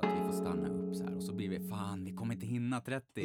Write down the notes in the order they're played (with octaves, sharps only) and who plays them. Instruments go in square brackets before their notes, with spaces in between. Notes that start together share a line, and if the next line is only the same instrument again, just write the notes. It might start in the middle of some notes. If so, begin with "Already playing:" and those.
[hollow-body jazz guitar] F#2 A3 G#4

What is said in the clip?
att vi får stanna upp så här och så blir vi, fan, vi kommer inte hinna 30.